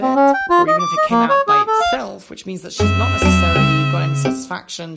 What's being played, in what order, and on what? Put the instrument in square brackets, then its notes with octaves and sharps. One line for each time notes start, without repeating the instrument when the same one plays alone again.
[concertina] C4
C#4
G5
F4
D#5
D6
D#5
A#3
C#5
G#4
A4
F5
[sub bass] F#2 [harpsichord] G#3 [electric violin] C4 E5
[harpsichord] B1 D4 [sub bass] E2
[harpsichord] C2 [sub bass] C#3
[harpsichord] C3